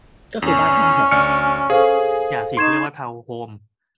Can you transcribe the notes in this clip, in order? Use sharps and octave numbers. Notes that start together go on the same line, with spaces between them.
E2 C#4
D2 D5 F6 C#7
G#4 A4 C5 F5
D#4 C6 C#6 G#6 E7